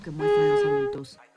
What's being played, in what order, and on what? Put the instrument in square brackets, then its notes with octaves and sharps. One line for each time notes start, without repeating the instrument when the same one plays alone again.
[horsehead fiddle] G#4